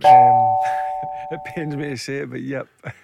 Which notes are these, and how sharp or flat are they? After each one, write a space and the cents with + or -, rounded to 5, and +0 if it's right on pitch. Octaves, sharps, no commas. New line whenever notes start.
D5 +0 F#5 +35 A5 +0